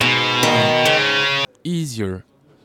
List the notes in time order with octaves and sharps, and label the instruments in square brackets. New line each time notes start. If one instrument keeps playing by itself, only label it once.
[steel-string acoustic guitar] G#2 [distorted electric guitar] B2
[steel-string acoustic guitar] D#3
[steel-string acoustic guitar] G#2 [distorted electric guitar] C#3